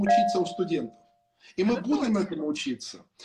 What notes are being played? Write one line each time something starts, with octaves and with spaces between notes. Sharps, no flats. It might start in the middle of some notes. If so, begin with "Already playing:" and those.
D5 F5